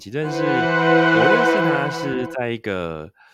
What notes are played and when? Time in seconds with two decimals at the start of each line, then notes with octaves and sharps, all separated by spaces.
0.24 E3 B4 C5 F#5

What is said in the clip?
齐正是我认识他是在一个